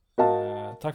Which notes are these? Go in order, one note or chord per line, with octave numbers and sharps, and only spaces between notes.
F#4 A#4 D#5 F5 A5